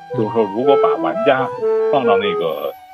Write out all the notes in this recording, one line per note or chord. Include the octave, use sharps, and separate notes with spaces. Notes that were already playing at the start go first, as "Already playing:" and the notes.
B4
A#5
A4
E4
E5
B4
A3
A#4
G#4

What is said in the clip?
就是说，如果把玩家放到那个